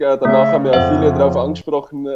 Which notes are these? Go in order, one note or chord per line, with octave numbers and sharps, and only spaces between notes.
C#3 A3 E5
F2 C#3 F3 C5 E5 F#5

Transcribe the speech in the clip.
Äh, danach haben ja viele darauf angesprochen.